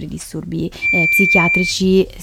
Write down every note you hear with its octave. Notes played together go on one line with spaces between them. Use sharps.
D7